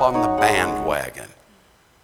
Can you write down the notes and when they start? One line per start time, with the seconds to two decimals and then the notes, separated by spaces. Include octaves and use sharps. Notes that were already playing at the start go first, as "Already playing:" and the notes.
Already playing: F#3 D#5 F#5
0.14 D#4 C#5
0.37 G#3 F#5
0.61 G#3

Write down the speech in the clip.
on the bandwagon.